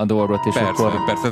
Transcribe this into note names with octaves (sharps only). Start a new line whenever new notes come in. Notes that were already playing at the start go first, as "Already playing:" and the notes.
C3 B5
A#5
E3 B5
C6
E2 B5
A#5